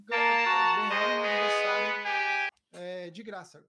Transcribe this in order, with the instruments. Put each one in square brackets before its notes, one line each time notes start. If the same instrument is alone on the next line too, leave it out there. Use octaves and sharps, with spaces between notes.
[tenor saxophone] A#3 [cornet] A5 [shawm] A#5
[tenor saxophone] F#4
[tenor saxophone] G#3 [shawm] C5 [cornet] D#5
[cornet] B3 [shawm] G#4
[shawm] B4
[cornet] G4 [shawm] G#5